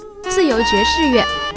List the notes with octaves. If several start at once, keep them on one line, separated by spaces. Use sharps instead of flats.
F#4
A#5
D5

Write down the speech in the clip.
自由爵士乐、